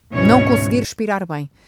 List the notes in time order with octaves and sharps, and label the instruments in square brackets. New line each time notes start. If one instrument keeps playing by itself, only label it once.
[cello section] D2 G#2 B2 E3 C#4 C#5